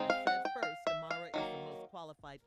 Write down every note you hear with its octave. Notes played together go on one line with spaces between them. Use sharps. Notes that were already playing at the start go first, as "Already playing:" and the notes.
Already playing: G#3 C4 D#4
F5
F#5
G5
F5
E5
F5
D#3 F#3 A#3